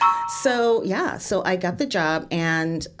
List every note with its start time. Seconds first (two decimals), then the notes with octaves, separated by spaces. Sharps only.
0.01 A#5 C#6 E6